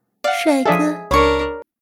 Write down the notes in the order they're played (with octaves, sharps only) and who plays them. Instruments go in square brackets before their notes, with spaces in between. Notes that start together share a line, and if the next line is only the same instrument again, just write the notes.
[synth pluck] D5 F#5 [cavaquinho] F5
[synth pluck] F3 D4 A4 [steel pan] G#4 E5
[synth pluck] C#2 [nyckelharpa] D4 A#4 [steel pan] C#5 [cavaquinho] B5 C#6